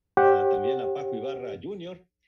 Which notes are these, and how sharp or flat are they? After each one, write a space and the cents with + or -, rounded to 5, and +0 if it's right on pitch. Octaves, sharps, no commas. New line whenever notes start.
G4 +0 C#5 -45 F#5 -5